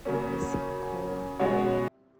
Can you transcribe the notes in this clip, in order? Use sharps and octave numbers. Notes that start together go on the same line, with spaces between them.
C#3 F#3 A#3 C#4
B2 G#3 C#4 F#4 C#5